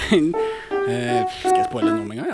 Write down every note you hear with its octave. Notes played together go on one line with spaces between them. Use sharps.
A4
G4
F#4
F#4
E4